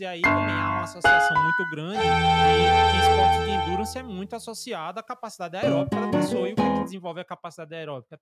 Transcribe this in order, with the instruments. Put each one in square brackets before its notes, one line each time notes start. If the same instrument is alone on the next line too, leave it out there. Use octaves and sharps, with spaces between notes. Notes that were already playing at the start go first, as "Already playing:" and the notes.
[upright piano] G1 C7
G#4 F5 F#6
B5
[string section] E2 A4 G5
[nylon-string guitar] C#3 D5
G#3 F#4
D#3 F#3 D4
G3 B3
E2 G#3 C4 G#5